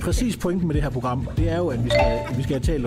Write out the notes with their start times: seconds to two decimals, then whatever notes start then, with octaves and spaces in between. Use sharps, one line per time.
1.90 D5
1.95 E5
1.99 A5